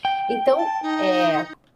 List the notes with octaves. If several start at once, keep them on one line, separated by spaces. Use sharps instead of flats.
G5
A5
D#4